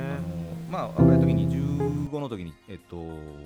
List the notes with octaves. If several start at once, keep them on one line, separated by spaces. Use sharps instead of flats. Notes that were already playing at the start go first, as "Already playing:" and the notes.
Already playing: E3
E2 C3 E3 F4
G#4